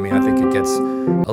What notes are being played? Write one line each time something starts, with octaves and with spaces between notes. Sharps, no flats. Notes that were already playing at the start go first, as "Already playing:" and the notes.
Already playing: G4
C4
G4
C4
F3